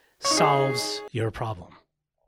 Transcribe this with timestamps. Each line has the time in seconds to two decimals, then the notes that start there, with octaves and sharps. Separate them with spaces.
0.25 C#5
0.31 D#4
0.37 G#4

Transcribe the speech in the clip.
solves your problem.